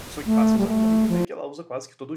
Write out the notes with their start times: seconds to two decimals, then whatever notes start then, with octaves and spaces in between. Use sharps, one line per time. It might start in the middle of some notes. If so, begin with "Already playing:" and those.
0.26 A3
0.58 G3
0.67 A3
1.09 F3